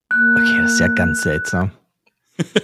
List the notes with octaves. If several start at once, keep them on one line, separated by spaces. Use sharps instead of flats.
A#3 F#6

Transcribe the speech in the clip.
Okay, das ist ja ganz seltsam.